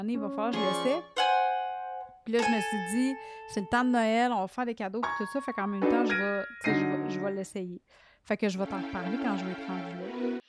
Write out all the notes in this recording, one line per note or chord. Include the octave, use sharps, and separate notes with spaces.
C#4
F3 G#4 D5 C#6
C5 F#5 G#5
A4 G#5
A#5 C#6 G#6
D4 D#4 F#4 A4 B4
F6 G#6 A#6 D7 D#7
D3 F#3 D#4 A#6 C7 D#7
C#4 E4 A4 F5 G5
B3 E4 F#4 A#4 B4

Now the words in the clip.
donné, il va falloir que je l'essaie. Puis là, je me suis dit, c'est le temps de Noël, on va faire des cadeaux, puis tout ça. Fait qu'en même temps, je vais, je je vais l'essayer. Fait que je vais t'en reparler quand je vais être rendue là,